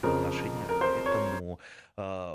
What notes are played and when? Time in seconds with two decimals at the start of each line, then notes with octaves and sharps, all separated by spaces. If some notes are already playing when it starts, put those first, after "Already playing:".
0.03 F2 C#3 F3 A#4
0.69 A#4
0.81 C5
1.06 C#5